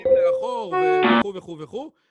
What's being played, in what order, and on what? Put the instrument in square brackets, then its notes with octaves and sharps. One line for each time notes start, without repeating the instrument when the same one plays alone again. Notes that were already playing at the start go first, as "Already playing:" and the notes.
[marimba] C5
[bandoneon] F#4
[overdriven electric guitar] A#2